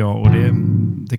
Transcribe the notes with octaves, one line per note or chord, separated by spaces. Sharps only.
G#2 B2 D3 F3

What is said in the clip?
jag. Och det, det